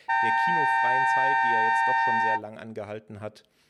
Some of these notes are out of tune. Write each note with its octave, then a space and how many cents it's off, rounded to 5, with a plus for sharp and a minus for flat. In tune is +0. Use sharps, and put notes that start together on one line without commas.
G5 +0 A#5 -35